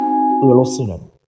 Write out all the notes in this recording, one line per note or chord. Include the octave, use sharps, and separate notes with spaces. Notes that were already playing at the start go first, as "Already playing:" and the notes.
Already playing: C4 D#4 F#4 G#5
C4 F#4